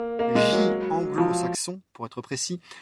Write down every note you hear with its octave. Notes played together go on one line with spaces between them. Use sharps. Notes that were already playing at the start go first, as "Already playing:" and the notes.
Already playing: A#3
A#3
G#3
F#3
F3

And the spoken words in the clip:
J anglo-saxon, pour être précis,